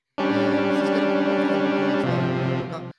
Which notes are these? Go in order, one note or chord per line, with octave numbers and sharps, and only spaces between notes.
G3 C#4 D4
C3 F3